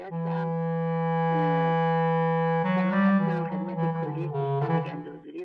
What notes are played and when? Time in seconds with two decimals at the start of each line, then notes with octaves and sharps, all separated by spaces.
0.11 E3
2.64 F#3
2.91 G3
3.20 E3
3.48 F#3
3.65 F#3
3.75 E3
3.93 E3
4.05 D3
4.32 C#3
4.61 D3
4.68 E3